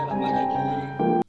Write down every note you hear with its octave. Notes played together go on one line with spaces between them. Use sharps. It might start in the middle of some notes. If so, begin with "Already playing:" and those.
Already playing: C#3 A#5
G3 C4 G#5
G5
C#3 G5
F3 A#3 G5